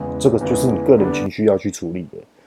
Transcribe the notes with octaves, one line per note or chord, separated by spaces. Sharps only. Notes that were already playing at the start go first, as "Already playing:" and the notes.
Already playing: E2 C#3 E3 G#3
E2 C#3 E3 G#3
D3 G3 B3 D4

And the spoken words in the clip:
这个就是你个人情绪要去处理的。